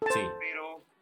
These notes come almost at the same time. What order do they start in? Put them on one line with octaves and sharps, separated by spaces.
A4 A5 C5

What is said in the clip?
Sí, Pero